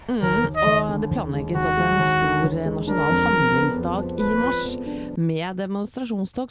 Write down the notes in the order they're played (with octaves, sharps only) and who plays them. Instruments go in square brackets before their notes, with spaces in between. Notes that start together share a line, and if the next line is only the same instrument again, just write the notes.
[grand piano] D#2 [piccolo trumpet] A#4
[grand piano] D#2
[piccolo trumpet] D#5
[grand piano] D#2
D3
D#2
G#3
[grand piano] D#2 [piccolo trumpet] F#4
[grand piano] G#3
D#2
D3
D#2
G#3
[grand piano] D4 [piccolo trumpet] A#4
[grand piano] F2
F2
B3
F2
F3
[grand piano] F3 [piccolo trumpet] B4
[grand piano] F3
B3
D4